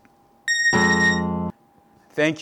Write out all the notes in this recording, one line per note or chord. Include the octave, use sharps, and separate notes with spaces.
A#6
F2 G#3